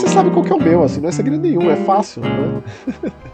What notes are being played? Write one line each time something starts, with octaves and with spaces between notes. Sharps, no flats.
F3 G3 A#3 D#4
B1 F2 C3 G3 C#4 D5
D3
G3 G#3 F4
C#2 A#2 G#3 C#4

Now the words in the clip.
Você sabe qual que é o meu, assim, não é segredo nenhum, é fácil, né?